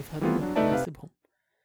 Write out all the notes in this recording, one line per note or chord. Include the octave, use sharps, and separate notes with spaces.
E3 G3 A3 B3 C4 F4
F#3 D4
A3 D#4 B4 D5 E5 A5
C3 B4 F5